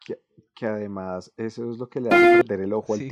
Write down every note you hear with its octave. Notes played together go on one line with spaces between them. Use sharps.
F4 F5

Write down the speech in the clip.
Que, además eso es lo que le hace perder el ojo al tipo.